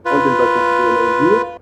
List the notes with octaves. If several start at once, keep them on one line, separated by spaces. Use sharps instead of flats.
F4 B4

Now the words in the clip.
Onde ele vai conseguir energia?